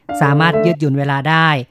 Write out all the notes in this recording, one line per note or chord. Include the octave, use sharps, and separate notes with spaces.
D4 F5
D3
D3
A3 E5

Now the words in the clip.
สามารถยืดหยุ่นเวลาได้